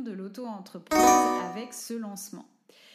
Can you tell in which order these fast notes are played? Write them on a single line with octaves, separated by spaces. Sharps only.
D#4 F#4 D#5 B3 D5